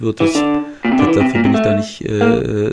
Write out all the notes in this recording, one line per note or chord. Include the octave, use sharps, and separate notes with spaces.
E3
D3
A#2
C3
D3
E3
C3
A#2
C3
A3
A#3